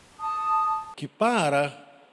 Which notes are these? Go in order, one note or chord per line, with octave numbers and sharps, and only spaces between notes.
A5 D#6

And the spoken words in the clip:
que para